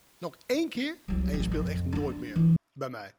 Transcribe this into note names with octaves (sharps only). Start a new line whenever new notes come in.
C2 F#3
A1
F2
D4 F4
E3